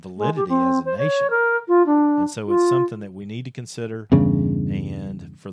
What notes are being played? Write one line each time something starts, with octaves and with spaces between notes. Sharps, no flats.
G#3
G4
C4
C5
C#5
A#4
F4
D4
F4
E2 G2 C#3